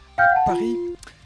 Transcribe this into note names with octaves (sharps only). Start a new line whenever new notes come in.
F5 G5 F6 G6
F#5 A5
F4